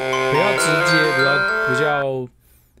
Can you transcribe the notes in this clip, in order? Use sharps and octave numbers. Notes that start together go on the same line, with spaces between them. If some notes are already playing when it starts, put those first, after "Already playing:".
Already playing: C3
C6
A#5
E3 F6
F3
G6
F3
F6
G3
A3 F6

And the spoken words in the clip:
比较直接，比较比较，